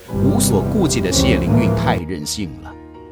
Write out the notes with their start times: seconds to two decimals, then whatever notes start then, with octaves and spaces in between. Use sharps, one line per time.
0.10 G1 E2 C3 G3
1.09 F1 C#2 C3 E3 C4 C#4
1.45 D2 A2 E3 F3 G#3 A#3